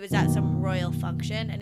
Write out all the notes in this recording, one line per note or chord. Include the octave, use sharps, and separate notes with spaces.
F#2 B2 D#3 F#3 A#3